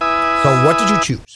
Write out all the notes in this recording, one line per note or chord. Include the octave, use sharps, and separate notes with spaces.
E4 B4 E5 G#5 D#6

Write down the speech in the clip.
So what did you choose?